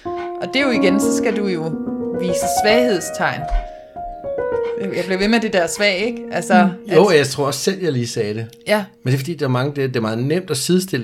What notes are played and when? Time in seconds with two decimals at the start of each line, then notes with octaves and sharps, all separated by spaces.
0.05 F4
0.61 D#4
0.74 C#4
0.89 C#4
1.02 A#3
1.72 B3
1.86 B3
2.01 A#4
2.14 B4
2.28 C#5
2.42 F5
2.57 F#5
2.70 D#5
3.40 F5
3.96 F5
4.24 C#5
4.38 B4
4.52 A#4
6.02 A#3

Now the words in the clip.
Og det er jo igen, så skal du jo vise svaghedstegn. Jeg blev ved med det der svag, ikke? Altså, mm. Jo, jeg tror også selv, jeg lige sagde det. ja, Men det er fordi, der er mange, det, det er meget nemt at sidestille